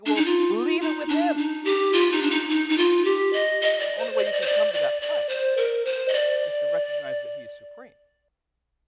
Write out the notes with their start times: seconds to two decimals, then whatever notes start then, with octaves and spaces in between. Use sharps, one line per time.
0.06 D4
0.15 D#4
0.26 F4
0.81 D#4
1.09 D4
1.38 D#4
1.65 G4
1.93 F4
2.13 D#4
2.22 D4
2.30 D#4
2.49 D#4
2.69 D#4
2.78 F4
3.05 G4
3.33 D#5
3.61 D#5
3.80 D5
3.99 C5
4.18 D5
4.25 D#5
4.33 D5
4.42 C5
4.46 D5
4.74 D5
5.02 D5
5.29 C5
5.57 A#4
5.85 C5
6.08 D#5
6.13 D5